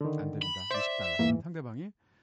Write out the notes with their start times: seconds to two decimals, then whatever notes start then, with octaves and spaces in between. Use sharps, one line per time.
0.01 D3 D#3
0.42 B5
0.71 C5 D5 E5
1.19 E2 G#2 E3 A#3